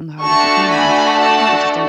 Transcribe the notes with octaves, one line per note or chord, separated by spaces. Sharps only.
A3 D4 F#4 A4 A5 C#6
G#5 B5
F#5 A5